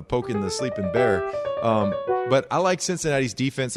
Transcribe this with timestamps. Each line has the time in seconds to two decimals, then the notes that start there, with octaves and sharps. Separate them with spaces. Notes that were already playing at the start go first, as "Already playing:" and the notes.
0.22 G4
0.34 G#4
0.47 A4
0.59 D5
0.71 D#5
0.84 D5
0.96 G4 E5
1.33 D5
1.45 C#5
1.57 D5
1.71 C#5
1.81 D5
1.92 C#5
2.07 F#4 B4